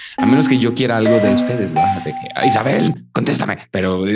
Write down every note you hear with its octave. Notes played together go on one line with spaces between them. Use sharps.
C4
D#5
B3
G5
G5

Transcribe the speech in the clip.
a menos que yo quiera algo de ustedes, va, de que ah, Isabel, contéstame, pero,